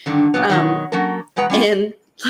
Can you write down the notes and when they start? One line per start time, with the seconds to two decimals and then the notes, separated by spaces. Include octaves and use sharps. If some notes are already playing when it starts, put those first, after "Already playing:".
0.06 G2 D3 D#3
0.34 A#2 C#3 F#3 B3
0.50 B2 D#3 F#3
0.92 F#3 A#3 C#4 A4 A#4
1.36 E2 B2 G#3 B4 F#5 A#5
1.50 G3 C#4 F4